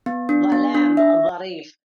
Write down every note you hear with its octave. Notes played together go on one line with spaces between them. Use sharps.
B3
D4
B3
D4
E5